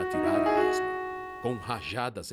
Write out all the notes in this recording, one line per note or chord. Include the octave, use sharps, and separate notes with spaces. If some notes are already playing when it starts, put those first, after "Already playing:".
Already playing: F#4
D#4
E4
D#4
G#4
F#4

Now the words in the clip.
atirar a esmo, com rajadas